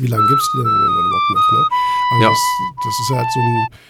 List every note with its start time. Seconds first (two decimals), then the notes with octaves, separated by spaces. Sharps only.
0.17 E6
0.40 D#6
0.64 E6
0.88 D#6
1.11 D6
1.35 D#6
1.71 B5
2.78 B5
3.13 A5